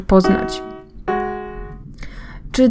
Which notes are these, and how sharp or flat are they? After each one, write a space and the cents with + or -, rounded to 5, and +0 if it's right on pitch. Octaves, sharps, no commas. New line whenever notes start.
D#4 +45 F#4 +30
G#3 +0 F#4 -5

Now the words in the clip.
poznać. Czy